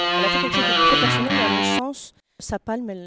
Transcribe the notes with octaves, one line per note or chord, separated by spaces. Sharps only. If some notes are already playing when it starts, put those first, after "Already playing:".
Already playing: F3
G3
F3
E3
D3
B2
G2